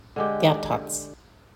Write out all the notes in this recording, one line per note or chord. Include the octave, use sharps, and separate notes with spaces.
D3 G#3 G4